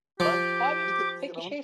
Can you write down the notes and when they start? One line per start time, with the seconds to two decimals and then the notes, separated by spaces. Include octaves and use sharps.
0.20 F3 G4 D6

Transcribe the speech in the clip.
Ben Abi peki adamın... şey